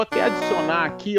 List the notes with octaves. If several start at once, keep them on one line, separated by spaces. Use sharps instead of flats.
B2 F#3 D4
D#4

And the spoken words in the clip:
até adicionar aqui,